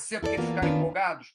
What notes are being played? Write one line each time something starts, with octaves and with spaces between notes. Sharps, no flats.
E4 A4 A#4 D5
E3 A#3 B3 F4
D#3 B3 C#4 D4 F4 B4